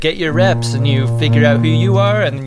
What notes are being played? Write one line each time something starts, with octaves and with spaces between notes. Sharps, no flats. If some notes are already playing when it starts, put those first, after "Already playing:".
A#2
A#2
A#2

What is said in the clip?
get your reps and you figure out who you are and then